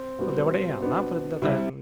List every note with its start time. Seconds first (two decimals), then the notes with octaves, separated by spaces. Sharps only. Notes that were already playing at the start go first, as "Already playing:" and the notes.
Already playing: C4
0.19 B2 G3 B3
0.80 B2 B3 D4
1.42 C3 G3 C4 E4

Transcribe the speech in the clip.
og det, var det ene, for dette er